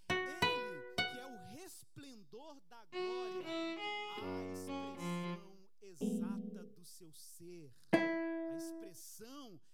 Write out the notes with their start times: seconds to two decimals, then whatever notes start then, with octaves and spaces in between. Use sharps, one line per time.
0.10 F#4
0.42 B4
0.98 F#5
2.93 F#4
3.44 E4
3.79 G#4
4.22 F#2
4.67 C#4
4.98 F3
6.01 F#3 G#3 A3 B3
7.94 E4